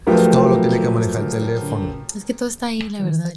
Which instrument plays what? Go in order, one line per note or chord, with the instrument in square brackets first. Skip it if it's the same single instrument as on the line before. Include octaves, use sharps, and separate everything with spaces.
[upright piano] F3 F#3 A3 G4 A#4 B4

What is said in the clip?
todo lo tiene que manejar el teléfono. aquí. Es que todo está ahí, la Todo verdad.